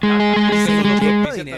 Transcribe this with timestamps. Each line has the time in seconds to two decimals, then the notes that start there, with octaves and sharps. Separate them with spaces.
0.03 G#3
0.20 G#4
0.36 G#3
0.52 G#3
0.68 G#3
0.85 G#3
1.02 G#3